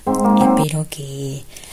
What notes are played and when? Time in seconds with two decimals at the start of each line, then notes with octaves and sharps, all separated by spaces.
0.06 G#2 C4
0.24 A#3
0.40 F#3 C4